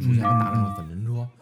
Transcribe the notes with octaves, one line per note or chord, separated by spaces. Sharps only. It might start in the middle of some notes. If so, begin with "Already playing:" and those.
D#4 F5 D6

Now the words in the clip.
出现了大量的粉尘车，